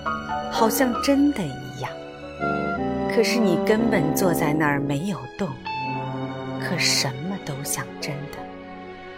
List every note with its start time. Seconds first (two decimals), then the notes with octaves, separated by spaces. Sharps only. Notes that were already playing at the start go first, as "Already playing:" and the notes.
0.06 C#6 D#6 F6
0.29 D5 F#5 A5
0.54 C#4 A#4 B4 F#5 G5 A#5
0.93 D#6 E6
2.40 D2 G3 F5
2.76 D#2 C#3 G3 C4
3.25 A3
3.76 C#2 C4
4.62 B1
5.67 C3 A5